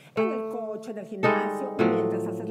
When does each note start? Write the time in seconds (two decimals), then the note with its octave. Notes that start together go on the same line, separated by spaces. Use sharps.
0.17 A3
1.23 G3 G#3 D#4 A4
1.79 A2 F3 F#3